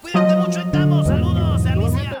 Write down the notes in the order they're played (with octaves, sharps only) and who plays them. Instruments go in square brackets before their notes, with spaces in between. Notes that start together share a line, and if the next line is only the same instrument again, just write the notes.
[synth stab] F3 F#3 D#5
[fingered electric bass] D3
E2 G#2 B2